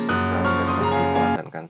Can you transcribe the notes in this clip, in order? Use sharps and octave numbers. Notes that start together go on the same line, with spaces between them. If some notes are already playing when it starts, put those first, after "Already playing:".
Already playing: C#3 F3 A#3
F#2 D#6 F#6
F3 C#6 F6
C6 D#6
C#3 A#5
F5 G#5
A#3 F5 G#5